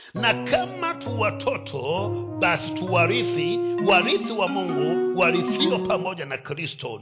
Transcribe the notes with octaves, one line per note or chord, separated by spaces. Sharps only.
B2 B3
C#4
G#2
G#2 F4
D#4
D#4
A#2 F4
G#3
A#3
A#3
C#4
B3 F#4
F#4
B3
A#3
G#3
F#3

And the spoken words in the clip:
Na kama tu watoto basi tuwarithi warithi wa mungu warithio pamoja na kristo.